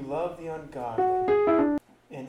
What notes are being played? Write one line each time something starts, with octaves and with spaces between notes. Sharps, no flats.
F#4
G#4
E4
D4